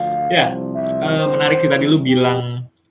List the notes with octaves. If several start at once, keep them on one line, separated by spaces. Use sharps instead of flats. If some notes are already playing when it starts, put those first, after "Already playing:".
Already playing: D2 D3 F3 F5
C2 C3 F3
E5
C2 C3 E3 C5
F2 C3 G4